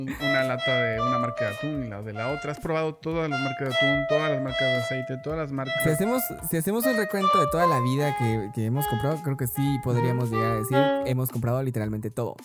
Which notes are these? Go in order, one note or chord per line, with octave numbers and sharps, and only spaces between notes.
E5
E5
D5
D#5
F5
F5
E5
D#5
E5
E5
F5
D#5
D5
C5
G#4
G#4
G#4
A#4
G4
C#4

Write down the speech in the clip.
una lata de una marca de atún y la de la otra. Has probado todas las marcas de atún, todas las marcas de aceite, todas las marcas. Si hacemos, si hacemos un recuento de toda la vida que, que hemos comprado, creo que sí podríamos llegar a decir hemos comprado literalmente todo.